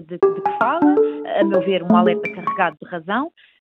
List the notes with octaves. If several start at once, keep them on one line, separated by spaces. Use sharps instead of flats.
G4
G#5
F6
D4
A4
E4
C#5
A3
G#4
D7
C#6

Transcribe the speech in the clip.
de, de, que fala, a meu ver, um alerta carregado de razão,